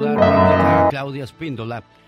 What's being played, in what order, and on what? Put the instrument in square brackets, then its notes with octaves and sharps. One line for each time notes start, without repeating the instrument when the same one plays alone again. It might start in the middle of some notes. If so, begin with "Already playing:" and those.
Already playing: [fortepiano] A3
F#2 D#5
E5
F#2
D#5
E3